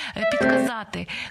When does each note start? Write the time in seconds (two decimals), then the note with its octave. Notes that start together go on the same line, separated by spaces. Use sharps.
0.21 E5
0.31 D5
0.40 A3 C4 C5